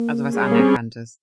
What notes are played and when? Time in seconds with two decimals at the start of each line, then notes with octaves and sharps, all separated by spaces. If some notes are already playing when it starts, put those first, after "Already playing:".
Already playing: A#3
0.33 G3 C#4 G#4
0.52 A#3
0.59 C4